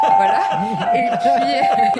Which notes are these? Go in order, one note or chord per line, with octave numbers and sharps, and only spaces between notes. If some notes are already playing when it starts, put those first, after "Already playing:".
Already playing: G5 A5
G5
F5
F5
G5
G5